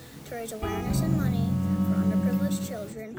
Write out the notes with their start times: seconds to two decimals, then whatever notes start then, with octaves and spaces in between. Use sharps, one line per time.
0.62 F#2 E4 G4 G#4
0.86 C#2 F#2 C3 F#3
1.65 G2